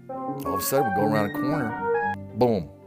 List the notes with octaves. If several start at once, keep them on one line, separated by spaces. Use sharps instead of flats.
C4
C#3
C#5
G5
D3
A#6
D4
F#5
A#4
G#5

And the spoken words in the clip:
All of a sudden, we go around a corner. Boom,